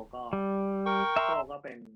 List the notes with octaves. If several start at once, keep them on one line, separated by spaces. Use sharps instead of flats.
G3
A#4 G5 C#6
E5 A#5 C6